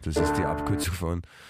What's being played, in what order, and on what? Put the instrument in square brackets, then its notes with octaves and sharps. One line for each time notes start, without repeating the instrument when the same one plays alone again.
[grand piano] D2 D3 A3 D4